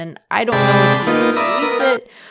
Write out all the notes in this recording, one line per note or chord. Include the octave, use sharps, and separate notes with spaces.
C3 G#3 D5 G5 A5 B5
A#3 B3 D#4 F4
D5 E5 A#5 B5 D#6
B3 A#4
F5 G5